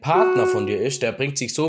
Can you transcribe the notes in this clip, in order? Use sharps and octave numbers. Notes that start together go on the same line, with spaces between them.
F#4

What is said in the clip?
Partner von dir ist, der bringt sich so